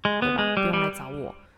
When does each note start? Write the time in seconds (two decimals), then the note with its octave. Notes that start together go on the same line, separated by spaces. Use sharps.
0.05 G#3
0.22 B3
0.39 G#3
0.57 G3
0.73 G3